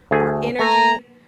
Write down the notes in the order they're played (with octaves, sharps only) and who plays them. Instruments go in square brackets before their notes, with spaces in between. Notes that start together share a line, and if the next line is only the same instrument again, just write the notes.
[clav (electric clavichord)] D2 A3 G#4
[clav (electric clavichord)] A3 [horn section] G#5 A#5